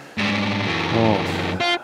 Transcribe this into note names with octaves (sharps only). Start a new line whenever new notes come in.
G#2 G3
F#2 E3
F4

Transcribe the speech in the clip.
Вот.